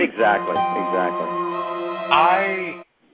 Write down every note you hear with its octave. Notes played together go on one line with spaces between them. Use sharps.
F3 F#3 D#5 C6
G5
C5 E5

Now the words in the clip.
Exactly, exactly. I.